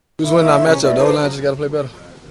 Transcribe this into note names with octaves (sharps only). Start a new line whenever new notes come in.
E4
F3 A#3 E4 E5
C3 C#4 G#4 G#5 A#5
A3 B3 E4 D5
D#4 F4 G#4 A4 B4 C5
F3 F#3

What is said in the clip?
Who's winning our matchup? The O line just got to play better.